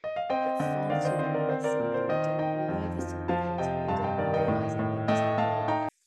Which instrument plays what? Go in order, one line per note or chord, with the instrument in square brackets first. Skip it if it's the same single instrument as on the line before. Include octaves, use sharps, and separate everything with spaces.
[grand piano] D#5
F5
C4 D#5 G5
D3 D#5 G5
D#3 D5 F5
C5 D#5
C4 C5 D#5
A#4 D5
C4 C5
A#4 D5
A#2
C5
D#3 C5 D#5
D#4 D#5 G5
F2
F3
F3 F5 A5
C3 D#5 G5
G2 F5 A5
D#5 G5
D#3 A#4 D5
D#5 G5
A2
A2
A3 D#5 G5
A3 F5 A5
D#4 G5 A#5